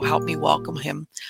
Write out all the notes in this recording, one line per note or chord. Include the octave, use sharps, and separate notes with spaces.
A#2 G3 A#3 G4